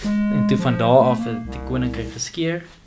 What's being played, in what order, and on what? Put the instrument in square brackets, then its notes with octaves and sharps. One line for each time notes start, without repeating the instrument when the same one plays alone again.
[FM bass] G#3
F3
A3
A#3
C2